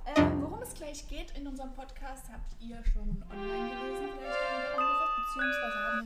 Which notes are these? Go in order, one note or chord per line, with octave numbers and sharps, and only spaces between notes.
C2 F2 D4 D#5
F4 G4
C5 D5 F5
A5 D#6 E7
D5 F#6 G#6 D#7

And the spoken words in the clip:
Ähm, worum es gleich geht in unserem Podcast, habt ihr schon online gelesen, vielleicht der ein oder andere, beziehungsweise haben wir